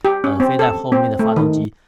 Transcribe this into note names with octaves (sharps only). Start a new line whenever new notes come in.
G4
C#4
C4
A4
C4
A3
D#3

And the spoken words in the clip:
呃飞弹后面的发动机